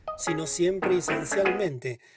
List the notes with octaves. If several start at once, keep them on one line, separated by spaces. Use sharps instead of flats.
D#5
C#4 G#4
C2 G2 A#2 D#3 B3
D#3 F#3 A3 C4 E4
A3 C#4 D4
G#3 B3 C#4 F4 F#4 G#4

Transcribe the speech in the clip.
sino siempre y esencialmente